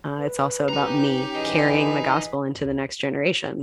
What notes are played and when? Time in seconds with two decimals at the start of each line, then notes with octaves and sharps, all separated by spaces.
0.17 B4
0.69 C#4 D#4 G4 A#5
1.34 E3 G#4 B4 D#5